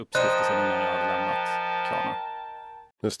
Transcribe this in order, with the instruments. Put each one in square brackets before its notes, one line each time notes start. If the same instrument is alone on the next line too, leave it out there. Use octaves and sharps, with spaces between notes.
[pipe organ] F3 [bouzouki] D#4 C5 [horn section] A#4 G5 A5 [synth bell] F#6